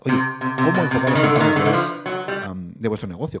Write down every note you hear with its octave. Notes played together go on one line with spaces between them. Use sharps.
C3
C3
C3
B2
C3
C#3
D#3
D3
E3
D#3
D3
E3
F3
F#3
G3